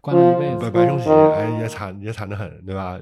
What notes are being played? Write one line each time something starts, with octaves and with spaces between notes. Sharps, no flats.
F3
F3
D#3